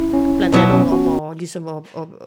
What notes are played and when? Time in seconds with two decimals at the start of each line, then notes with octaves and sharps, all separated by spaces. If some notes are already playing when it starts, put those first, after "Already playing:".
Already playing: C#4 E4
0.14 C#4
0.52 B1 B2 F#3 B3 E4
0.72 C#4
0.92 F#4